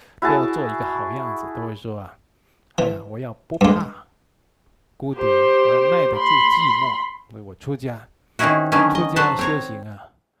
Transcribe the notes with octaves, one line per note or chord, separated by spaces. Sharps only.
E4 F#4 G#4 A5
E3
G2 G#3
G4 C5
B5 C6
D#3 C4 C#4 D#4 E4 F#4
D3 D#3 F#3 B3 C#4
D#5
F#3 F#4 A4 B4 C5 A5
C4 C#5 A#5